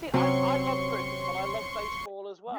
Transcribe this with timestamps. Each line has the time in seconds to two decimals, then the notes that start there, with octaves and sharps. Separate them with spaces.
0.14 C3 F#3 C4 C#4 C#5 C6 C#6 C#7